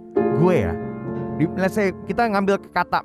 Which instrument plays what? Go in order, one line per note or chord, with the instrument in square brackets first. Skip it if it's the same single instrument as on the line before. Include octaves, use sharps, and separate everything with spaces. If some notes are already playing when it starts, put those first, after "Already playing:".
Already playing: [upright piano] F3 A3
[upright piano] A2 F3 A3 D4 [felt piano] F4 G#4
[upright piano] F#1 F#2 F3 A3